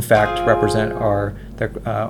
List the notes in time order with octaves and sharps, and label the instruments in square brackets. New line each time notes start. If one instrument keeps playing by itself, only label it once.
[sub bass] G1 [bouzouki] C4 F4 G#4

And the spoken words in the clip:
fact represent our, the, uh,